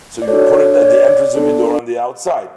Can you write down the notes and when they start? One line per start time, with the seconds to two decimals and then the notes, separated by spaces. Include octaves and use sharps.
0.22 D5
0.28 D4 F#4 A4 C#5
0.74 C#5
0.82 D5
1.35 B3 D4 A4